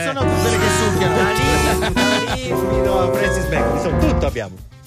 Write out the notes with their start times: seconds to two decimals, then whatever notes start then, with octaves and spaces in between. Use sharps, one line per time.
0.20 F#1 D#3 E3 D4 D#4 F#4
0.59 C3 G3 D#4
0.99 A4
1.50 G#2 A#3 D#7
1.96 B3 C#4 D#4 B4
2.51 C3 F#3 C4 E4
3.24 B1 C#5 G#6
3.55 G#1 A#2 B3 D#6
3.93 A#1 D#2 F3